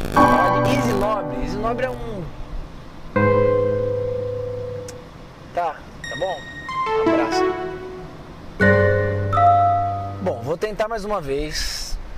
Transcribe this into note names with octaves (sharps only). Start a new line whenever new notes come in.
B2 D4 G5 B5 C#6 G6
G#2 B4 C5
A#6
C6
A4
E4
F#4
G2 G#4 C5 D5 F#6 A#6
F5 D#6 E6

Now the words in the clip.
falar de Easy Nobre. Easy Nobre é um. Tá, tá bom? Um abraço aí. Bom, vou tentar mais uma vez.